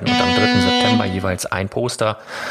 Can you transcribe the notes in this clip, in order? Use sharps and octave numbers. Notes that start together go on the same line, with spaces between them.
B3